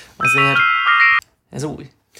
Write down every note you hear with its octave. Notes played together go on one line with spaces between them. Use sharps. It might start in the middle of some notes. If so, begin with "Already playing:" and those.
E6 G6 D#7
C#6 E6 B6 D#7 F7
F6 C7
D6 D#6 F6 A#6 C7
A#6 C7 D7 E7